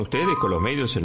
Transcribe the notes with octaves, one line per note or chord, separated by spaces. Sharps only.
B5
D#6
C6